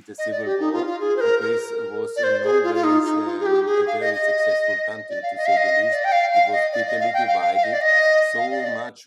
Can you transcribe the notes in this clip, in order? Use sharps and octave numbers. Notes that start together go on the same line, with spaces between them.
D#5
D5
G4
D#4
F4
F4
G#4
C5
A#4
A#4
D5
C5
G#4
F4
F4
D#4
D#4
F4
G#4
G4
G#4
F5
D#5
D#5
D5
F5
D#5
F5
D#5
D5
G5
F5
F5
D#5
D5
D#5
F5
G5
F5
F5
F5
D#5
D5
D#5
F5
D5
D#5
D5